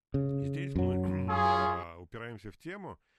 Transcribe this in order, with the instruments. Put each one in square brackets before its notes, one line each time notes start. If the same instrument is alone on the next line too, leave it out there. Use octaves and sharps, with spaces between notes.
[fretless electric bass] C#3
F#2 F#3
[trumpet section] C#4 F4 G#4